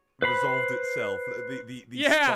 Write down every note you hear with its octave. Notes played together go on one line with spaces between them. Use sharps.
B4 C5 B5